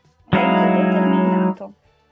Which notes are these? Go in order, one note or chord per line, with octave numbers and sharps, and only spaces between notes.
F#3 G#3 D#4 E4 F5